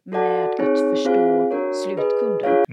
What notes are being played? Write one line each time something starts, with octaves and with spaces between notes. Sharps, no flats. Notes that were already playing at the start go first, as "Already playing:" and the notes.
F#4 A4 D5 F#5 A5
C4 D#4 G#4 C#5
C4 F4 G#4 C5 F5
D4 F#4 A#4 C#5
G#4 B4 D#5
D4 F4 G#4 C#5 F5